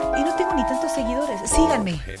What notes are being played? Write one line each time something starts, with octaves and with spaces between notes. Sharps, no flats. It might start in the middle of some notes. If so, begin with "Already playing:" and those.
Already playing: G#3 C#4 E4 F5
G5
A5
A#5
A#5
B5
A#5
F#3 A3 D4 A#5